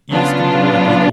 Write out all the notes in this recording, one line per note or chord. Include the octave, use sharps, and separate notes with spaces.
C#3 F#3 B3 D4 F4